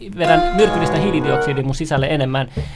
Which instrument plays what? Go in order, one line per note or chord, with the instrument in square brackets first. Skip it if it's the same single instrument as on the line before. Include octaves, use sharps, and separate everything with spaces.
[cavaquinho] F4 F5
[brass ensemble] G#2 B2 G#3 [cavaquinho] C#5
[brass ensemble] A#4 F#5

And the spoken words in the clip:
vedän myrkyllistä hiilidioksidia mun sisälle enemmän,